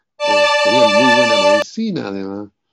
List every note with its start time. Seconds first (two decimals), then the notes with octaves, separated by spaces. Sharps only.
0.18 D5 A5